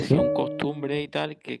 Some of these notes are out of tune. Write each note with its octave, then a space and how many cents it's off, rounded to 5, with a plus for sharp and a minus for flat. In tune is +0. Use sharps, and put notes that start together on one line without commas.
D#3 -30 C#5 +35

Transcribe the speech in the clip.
son costumbres y tal, que,